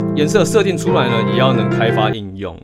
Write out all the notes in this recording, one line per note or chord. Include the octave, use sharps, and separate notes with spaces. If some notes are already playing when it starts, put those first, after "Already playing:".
Already playing: A2 E3 G3 C5
C3 E3 G3 A#4
C5
E4
F4
E4
F4
G4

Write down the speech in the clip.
颜色设定出来呢，也要能开发应用。